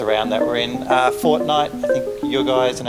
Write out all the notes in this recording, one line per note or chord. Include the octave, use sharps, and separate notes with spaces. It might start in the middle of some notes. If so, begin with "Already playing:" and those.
Already playing: C5
G#4
B3
D#4 D5
G#4
C4
F4 D#5
G#4
B3
F4 D5
G#4
B3
D5
F4 C5
G#4
D4
D4
G4